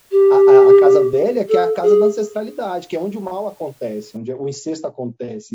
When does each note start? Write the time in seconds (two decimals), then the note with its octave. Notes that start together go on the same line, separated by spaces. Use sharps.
0.12 G4
1.49 A4
1.83 G#4